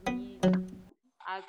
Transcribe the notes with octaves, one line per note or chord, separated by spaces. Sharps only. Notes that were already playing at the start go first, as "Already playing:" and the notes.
B3
F#3